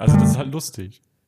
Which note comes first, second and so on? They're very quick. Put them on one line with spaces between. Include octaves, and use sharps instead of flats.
D3 F#2 G3 A3